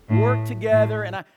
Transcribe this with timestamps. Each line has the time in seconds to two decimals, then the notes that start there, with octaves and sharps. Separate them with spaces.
0.09 A2
0.71 A2